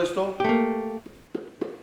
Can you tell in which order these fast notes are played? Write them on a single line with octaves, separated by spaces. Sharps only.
G4 A3 A#3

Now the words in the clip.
esto?